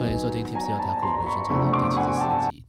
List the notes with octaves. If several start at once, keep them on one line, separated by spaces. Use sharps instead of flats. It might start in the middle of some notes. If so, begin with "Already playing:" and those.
Already playing: D#3 F#3 B3 D#4 G#5
G#5 A#5
A5 B5
A#5 C6
B5 C#6
E2 C3 F3 A3 D4 B5 C#6
C6 D6
F#5 G#5
G5 A5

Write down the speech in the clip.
欢迎收听 Tipsy Otaku 微醺宅 Talk 第七十四集。